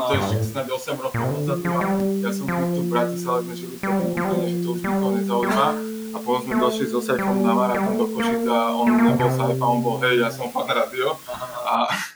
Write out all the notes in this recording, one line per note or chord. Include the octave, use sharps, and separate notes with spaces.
G2
A2
A#2
C3
D3
F3
F3
G3
F3
G3
F3
F3
G3
F3
G3
G3
A3
A3
G3
G3
A3
A#3
A3
A#3
C3
C3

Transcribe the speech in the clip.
to, je ešte snáď 8 rokov dozadu a ja som, my tu v Bratislave sme žili v takej bubline, že to už nikoho nezaujíma a potom sme došli so Saifom na maratón do Košic a on nebol Saifa, on bol hej, ja som fan rádio. A